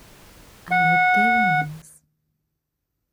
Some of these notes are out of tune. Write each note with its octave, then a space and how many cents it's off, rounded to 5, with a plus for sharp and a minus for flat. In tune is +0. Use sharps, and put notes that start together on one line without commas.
F#5 -20